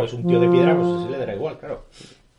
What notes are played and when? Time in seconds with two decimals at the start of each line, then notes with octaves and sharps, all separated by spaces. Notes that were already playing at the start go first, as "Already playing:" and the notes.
0.20 F3